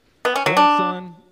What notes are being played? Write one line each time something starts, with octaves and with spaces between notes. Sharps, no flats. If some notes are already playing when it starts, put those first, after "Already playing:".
B3
C#4
F#3
D4